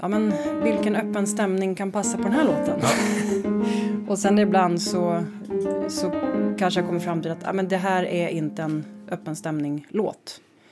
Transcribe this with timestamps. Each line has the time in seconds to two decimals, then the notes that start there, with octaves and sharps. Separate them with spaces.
0.13 D#4
0.29 D4
0.45 D#4
0.61 D4
0.76 G#3
2.04 A#3
2.19 A#3
2.34 C4
2.50 D4
2.67 D4
2.82 A#3
2.97 G#3
3.29 G3
3.44 G#3
3.60 A#3
4.24 G#3
4.86 G#3
5.50 G3
5.65 D4
5.82 D#4
5.97 D4
6.13 D#4
6.23 C4
6.34 G#3
6.76 F3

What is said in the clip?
Ja men vilken öppen stämning kan passa på den här låten. Ja. Och sen ibland så, så kanske jag kommer fram till att ja, men det här är inte en öppen stämning-låt.